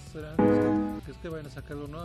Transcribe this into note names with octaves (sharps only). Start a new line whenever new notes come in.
G#2 G#3 B3